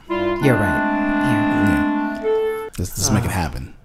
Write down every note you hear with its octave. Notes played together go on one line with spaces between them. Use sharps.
G2 G3 E4 F4
G#3 A3 C4 D4
A4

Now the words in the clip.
you're right. Here. yeah. Let's just make it happen.